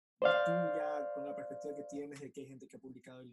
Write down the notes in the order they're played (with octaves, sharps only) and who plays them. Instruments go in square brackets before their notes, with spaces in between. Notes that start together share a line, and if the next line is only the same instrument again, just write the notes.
[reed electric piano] C5 D5 F5